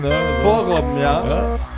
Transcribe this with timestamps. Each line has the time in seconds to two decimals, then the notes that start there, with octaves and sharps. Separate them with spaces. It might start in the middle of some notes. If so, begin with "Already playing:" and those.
0.10 A#3 C5
0.80 B3
1.15 A#3